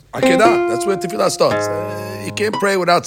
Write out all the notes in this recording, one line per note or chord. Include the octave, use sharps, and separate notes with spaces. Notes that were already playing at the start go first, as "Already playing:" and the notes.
C4
F4
G#2
B5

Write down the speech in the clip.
Akedah, that's where tefillah starts. Uh, you can't pray without